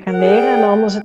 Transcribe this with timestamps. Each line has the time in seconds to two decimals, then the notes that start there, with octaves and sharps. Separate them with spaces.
0.08 A#4
0.13 F#5
0.18 G#4
0.23 D5
0.28 G5